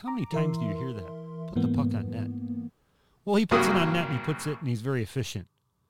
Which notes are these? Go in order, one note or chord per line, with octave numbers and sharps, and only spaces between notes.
A#5 D6
E3 A#4 E5 C6
G#2 E3 A#3 B3
G#1 G2 C#3 F#3 A#3 D#6